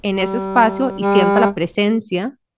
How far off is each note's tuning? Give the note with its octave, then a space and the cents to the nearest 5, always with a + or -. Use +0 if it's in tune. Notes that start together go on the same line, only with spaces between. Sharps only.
G3 -30
G3 +35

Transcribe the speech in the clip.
en ese espacio y sienta la presencia